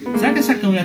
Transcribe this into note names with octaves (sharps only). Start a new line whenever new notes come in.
B3
G#3 A#3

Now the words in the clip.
Será que essa câmera